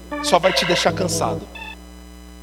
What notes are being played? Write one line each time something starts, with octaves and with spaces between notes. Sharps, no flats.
D4 D5
C5 C#5 E5 F5 A#5 B5
G#2 E3
A5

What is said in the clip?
só vai te deixar cansado.